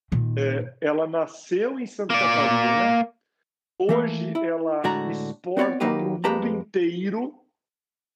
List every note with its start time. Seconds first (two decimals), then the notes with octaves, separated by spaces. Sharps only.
0.12 A#2 D#3
2.10 A#3 D5
3.89 E3 A3 A#3
4.35 E4
4.84 A2 D3 G#3 F#4 D5 A#5
5.57 B3 C4 F#4 C#5 D5
5.80 D#2 F#3 A#3 D#4 G4 B4
6.24 F2 G#3 G4 B4 A5 A#5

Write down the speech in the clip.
É, ela nasceu em Santa Catarina. Hoje ela exporta para o mundo inteiro.